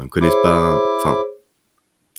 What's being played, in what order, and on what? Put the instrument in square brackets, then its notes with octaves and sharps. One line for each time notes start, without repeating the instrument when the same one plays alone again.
[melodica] E4 D6 [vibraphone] G#4 C5 C#5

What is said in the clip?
connaissent pas, enfin,